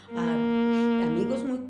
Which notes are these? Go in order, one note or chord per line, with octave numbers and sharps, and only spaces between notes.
A#3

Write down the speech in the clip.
a amigos muy